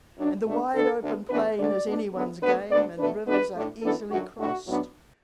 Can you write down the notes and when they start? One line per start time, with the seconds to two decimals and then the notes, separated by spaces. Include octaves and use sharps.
0.17 F#2 F#3 D4
0.45 B2 A3 D4
0.73 D2 D3 B3 D4 A4
1.01 D2 D3 B3
1.29 E2 E3 B3 D4 B4
1.58 D2 D3 A3 D4 D5
1.86 B2 B3 D4
2.14 E2 D3 B3
2.42 D2 D3 B3 D4 B4
2.70 D2 D3 B3 D5
2.98 B2 A3 D4 B4
3.26 E2 B2 B3 D4 B4
3.54 A2 A3 D4
3.82 F#2 E3 B3 D4 A4
4.10 F#2 D3 F#3 F#4
4.38 A2 A3 D4 F#4
4.66 A2 F#3 B3 D4